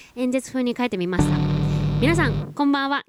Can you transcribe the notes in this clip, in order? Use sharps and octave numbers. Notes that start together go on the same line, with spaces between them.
G#1 D3 F#3 D4